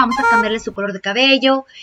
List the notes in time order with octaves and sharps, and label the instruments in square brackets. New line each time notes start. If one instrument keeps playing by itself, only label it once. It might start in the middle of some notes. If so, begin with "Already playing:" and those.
[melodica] C6
G#5
A#4